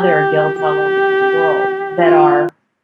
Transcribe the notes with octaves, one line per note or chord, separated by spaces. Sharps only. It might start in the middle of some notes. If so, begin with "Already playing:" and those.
Already playing: G4
G4
F4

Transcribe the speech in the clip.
there are guilds all over the world that are